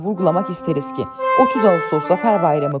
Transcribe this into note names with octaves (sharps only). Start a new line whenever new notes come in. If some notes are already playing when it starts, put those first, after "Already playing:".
C4
C4
C5
A4
D4
E5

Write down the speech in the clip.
vurgulamak isteriz ki 30 Ağustos Zafer Bayramı